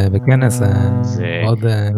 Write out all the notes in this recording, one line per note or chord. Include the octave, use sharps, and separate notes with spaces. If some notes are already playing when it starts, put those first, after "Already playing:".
B2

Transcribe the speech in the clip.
בכנס, זה מאוד uh,